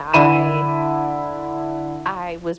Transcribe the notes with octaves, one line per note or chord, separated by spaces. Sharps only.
D3 E4 D5 B5 D#7 E7